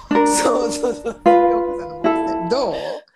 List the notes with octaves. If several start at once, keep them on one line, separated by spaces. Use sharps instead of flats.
D4 A#4
F4 B4
E4 A4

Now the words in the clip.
そうそうそうそう。陽子さんの木星どう？